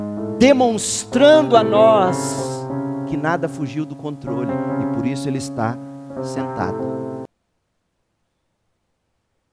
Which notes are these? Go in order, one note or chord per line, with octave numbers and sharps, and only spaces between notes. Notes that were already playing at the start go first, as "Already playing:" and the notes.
Already playing: G#2 G#3
A2 A3
C3 C4
C3 C4
A2 A3
C3 C4
C#3 C#4
C3 C4
C#3 C#4
C#3 C#4
C3 C4
C#3 C#4
C#4
C3 C4
C3 C4
A2 A3
C3 C4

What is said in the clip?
demonstrando a nós que nada fugiu do controle, e por isso ele está sentado.